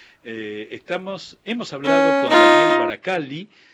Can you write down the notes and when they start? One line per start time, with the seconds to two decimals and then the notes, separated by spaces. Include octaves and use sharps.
1.84 C#4
2.28 D#4 F4